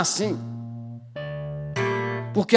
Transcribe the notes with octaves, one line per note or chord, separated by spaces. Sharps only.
A#2
D2 D5
A#2 G3 A3 A#3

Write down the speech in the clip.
assim. Porque